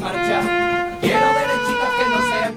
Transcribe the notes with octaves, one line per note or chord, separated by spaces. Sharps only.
F4
F4
A4
B4